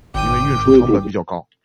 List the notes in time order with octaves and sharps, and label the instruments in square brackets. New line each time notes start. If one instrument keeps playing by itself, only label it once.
[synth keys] G#1 D#7 [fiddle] G5 [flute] D6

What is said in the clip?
因为运输成本比较高